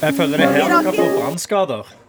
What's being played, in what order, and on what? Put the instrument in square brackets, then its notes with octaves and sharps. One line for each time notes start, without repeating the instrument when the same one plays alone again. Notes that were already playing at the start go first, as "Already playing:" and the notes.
[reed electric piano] C#4
[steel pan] G3 C4 G4 C#5 F5 [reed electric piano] C#4
[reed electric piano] D#4
[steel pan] C#4 G#4 D#5 [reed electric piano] F4
[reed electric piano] G4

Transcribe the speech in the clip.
Jeg føler det er her du kan få brannskader.